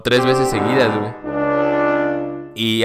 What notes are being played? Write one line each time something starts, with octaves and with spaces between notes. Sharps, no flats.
D2 C4 G4
G#2 B2 D3 G3
C#2 D4